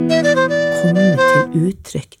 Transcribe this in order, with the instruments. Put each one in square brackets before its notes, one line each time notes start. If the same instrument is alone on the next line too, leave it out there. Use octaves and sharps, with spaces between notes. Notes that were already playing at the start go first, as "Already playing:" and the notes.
Already playing: [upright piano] E3 B3
[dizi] E5
D5
C5
D5
D5
C5